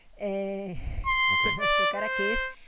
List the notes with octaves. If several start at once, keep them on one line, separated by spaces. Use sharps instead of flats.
C6
D5
C5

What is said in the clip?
eh, quiero ver tu cara, que es